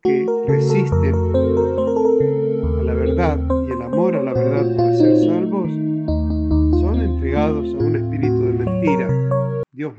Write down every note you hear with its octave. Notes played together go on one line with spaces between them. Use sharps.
A3 F#4
A#4
C#3 A4
A4
F2 A#4
A#4
C4 C5
A#4
A3 C5
A#4
A4
A#4
C#3
D#2
C4
C4 C5
C5
A3 C5
C#5
A#2 F#4
F4
A#2 F4
D#4
A3
D#3
D#2 D#4
D#4
D#2 D#4
F4
C4
A3
A2 F4
A2 F#4
F#3 C#5
A#4
C3 A#4
C#5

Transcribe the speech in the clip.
que resisten a la verdad y el amor a la verdad para ser salvos, son entregados a un espíritu de mentira Dios